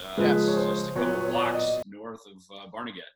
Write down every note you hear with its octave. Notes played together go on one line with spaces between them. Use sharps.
C#3 F3 G#3 B4
C#5
C5
A#2 F#3 B3 C#5
C#5
C#5
D5
D#5